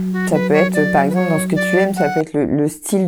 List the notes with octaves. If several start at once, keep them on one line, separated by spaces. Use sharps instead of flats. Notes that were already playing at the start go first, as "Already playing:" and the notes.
Already playing: F#3
F#4
B4
C#5
D5
B4
C#5
D5
F#5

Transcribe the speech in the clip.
Ça peut être, par exemple, dans ce que tu aimes, ça peut être le, style